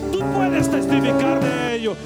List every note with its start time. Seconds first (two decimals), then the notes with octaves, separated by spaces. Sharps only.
0.02 G3
0.20 C#3
0.37 C#4
0.55 E4
0.72 G3
0.89 C#3
1.07 C#4
1.24 E4
1.42 D3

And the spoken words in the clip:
Tú puedes testificar de ello.